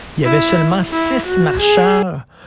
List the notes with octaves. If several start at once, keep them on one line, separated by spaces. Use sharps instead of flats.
E4
E4
F#4
G#4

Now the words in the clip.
il y avait seulement six marcheurs